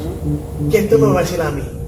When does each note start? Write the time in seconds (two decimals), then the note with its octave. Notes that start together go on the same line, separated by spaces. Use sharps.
0.25 D3
0.59 D3
0.92 C#3